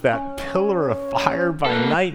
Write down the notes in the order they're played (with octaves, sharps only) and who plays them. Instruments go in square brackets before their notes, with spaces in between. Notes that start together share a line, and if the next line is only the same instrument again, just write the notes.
[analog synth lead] C#4
[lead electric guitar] A#3 A4 [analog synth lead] B4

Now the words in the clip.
that pillar of fire by night,